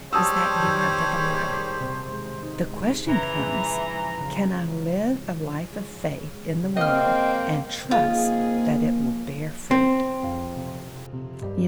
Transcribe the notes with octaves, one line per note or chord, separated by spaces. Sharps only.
G3 C5 C#5 A5 D#6 E6
E3 A#5
A#3 C4 D#5 G5 F6
A#3 C4 D#4 F4 G#4
C4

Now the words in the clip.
is that you are the beloved. The question comes Can I live a life of faith in the world and trust that it will bear fruit? You